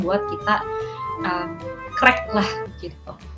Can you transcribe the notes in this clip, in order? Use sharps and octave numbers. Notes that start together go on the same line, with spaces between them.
G#4
D#6
A4
C6
E4
C5
C5
D#6
E5
A4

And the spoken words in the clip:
buat kita um, crack lah gitu.